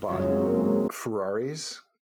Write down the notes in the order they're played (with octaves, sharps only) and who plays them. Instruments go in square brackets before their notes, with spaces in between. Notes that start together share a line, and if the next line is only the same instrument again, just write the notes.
[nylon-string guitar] F#2 C#3 F#3 C#4 F4
[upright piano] G#3
C4
A#3
G#3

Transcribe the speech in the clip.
bought Ferraris